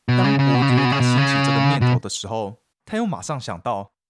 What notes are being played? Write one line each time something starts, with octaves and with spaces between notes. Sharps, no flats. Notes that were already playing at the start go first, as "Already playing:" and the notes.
B2
C#3
C#3
B2
C#3
B2
C#3
B2
C#3
B2
C#3
B2